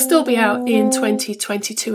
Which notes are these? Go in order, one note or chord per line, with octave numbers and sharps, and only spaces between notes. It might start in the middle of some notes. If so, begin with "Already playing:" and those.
Already playing: C4
B3
C4